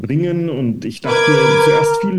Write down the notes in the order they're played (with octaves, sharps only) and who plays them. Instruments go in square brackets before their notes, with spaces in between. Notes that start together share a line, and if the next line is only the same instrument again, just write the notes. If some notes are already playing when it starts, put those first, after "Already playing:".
[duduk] A#4 [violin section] B4 D6 G#6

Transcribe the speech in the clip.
bringen? Und ich dachte zuerst viel